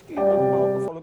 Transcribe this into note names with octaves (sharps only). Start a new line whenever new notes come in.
G3 D5 G5
C3
G3